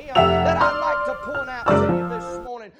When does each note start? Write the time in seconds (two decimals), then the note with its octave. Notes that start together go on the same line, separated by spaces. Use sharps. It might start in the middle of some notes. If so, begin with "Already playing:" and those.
0.15 F1 G4 E5 F#5 E6 F7
0.61 D5 C6 F6
1.35 F6
1.66 F#1 G#3 D5 E6
1.89 F3